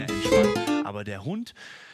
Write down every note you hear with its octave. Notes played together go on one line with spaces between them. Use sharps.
E4 G#4
B4
B2 G#3 A4 C5
G#4 B4
F4 A4
D4 F4